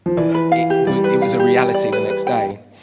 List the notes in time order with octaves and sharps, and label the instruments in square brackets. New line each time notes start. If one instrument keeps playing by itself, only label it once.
[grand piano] F3
[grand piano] E3 [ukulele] D5
[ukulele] B4
F5
G4
[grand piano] G3 [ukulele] D5
[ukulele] B4
F5
G4
G5
D5
B4
B4
G5